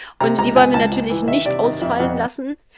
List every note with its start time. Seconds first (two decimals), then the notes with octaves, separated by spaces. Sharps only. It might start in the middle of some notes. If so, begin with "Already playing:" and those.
0.21 C3 A#5
0.38 C#2 A#5
0.56 C#2 G#5
0.74 C#2 A5
0.92 C#2
1.10 E3
1.28 D#3 E5
1.45 C3 D5
1.64 D#3 D#5
1.82 F2 E5
1.99 F2 F#5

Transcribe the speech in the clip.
Und die wollen wir natürlich nicht ausfallen lassen.